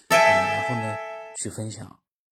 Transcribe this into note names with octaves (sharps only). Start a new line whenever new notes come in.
A4 E5 G5 G#5